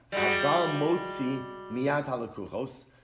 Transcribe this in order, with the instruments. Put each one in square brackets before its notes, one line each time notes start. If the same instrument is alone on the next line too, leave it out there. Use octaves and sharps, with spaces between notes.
[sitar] G3 G#3 F#4